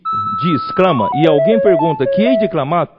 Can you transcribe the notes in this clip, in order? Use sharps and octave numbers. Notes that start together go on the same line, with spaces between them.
E6
E6
C#6
B5
F#5
C#5
E5
C#5
E5
A5
C#5
E5